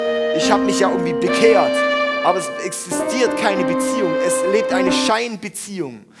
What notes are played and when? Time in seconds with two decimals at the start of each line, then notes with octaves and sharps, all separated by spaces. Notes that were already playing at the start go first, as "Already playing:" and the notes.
Already playing: A#3 D#5
0.42 C4
0.85 A#3
1.28 C4 D5
2.91 D4
2.99 D#4 C5
3.27 D4
3.57 C4
4.70 C4
4.87 D4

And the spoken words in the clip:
ich habe mich ja irgendwie bekehrt, aber es existiert keine Beziehung. Es lebt eine Scheinbeziehung.